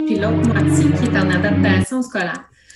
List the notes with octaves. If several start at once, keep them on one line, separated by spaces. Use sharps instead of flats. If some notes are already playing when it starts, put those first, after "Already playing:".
Already playing: D#4
F#2 C#3 E3
D4
F#2 D#3 F#3
G2 D#3 F#3 C#4